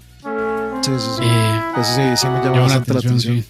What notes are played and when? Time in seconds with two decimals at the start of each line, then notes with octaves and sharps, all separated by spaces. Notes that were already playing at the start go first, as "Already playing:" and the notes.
0.25 A3 C#4
0.72 C4
1.17 E4
1.73 D#5 F#5 G#5 A#5
2.21 E4 F#4 G#4 D5